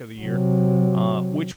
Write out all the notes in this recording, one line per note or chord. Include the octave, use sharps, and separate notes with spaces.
C3 F#3